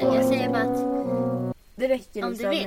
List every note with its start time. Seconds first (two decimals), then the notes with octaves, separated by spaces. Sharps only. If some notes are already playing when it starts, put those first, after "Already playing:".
Already playing: A#2 F#3 A#3 C4
0.36 B3 C#4
1.03 B2 F#3 A#3 C4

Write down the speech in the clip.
två Jag säger veckor. bara att Det räcker Om du liksom vill.